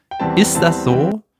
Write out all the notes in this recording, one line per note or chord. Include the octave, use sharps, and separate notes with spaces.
G5
E2 E3 G3 C4 A5
E2 E3 G3 C4 A5
E3 G3 C4 G5